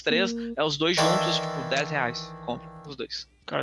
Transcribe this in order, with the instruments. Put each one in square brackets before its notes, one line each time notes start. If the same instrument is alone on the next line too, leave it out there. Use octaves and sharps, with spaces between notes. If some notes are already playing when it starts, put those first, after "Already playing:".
[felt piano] A#3
[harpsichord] D#3 E3 D4 E4 F4 A4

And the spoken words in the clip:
três, é os dois juntos, tipo, 10 reais. Compra os dois. Cara,